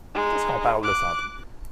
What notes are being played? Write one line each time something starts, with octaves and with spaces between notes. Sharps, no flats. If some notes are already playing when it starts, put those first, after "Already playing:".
G#3 D#4
D6 F#6